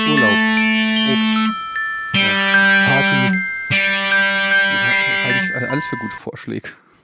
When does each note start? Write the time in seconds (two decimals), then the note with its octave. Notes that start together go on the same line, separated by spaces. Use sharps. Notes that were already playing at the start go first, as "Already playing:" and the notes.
Already playing: A3
0.17 A6
0.57 D7
0.96 G7
1.36 E6
1.76 A6
2.14 G3 G7
2.54 G6
2.93 G6
3.33 C7
3.72 G3 G7
4.12 G6
4.51 G6
4.91 C7
5.30 A6
5.70 B5